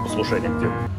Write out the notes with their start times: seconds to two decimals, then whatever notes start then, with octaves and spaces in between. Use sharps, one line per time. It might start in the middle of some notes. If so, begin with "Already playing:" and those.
Already playing: A#2 B5
0.10 D#4
0.27 A#2
0.45 A#3
0.63 A#2